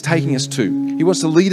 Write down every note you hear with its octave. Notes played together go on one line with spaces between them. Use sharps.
C#3
C#4